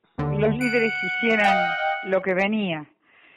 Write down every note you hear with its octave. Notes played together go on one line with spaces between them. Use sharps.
D#2 D3
F#5 D7
D#5 F5 G5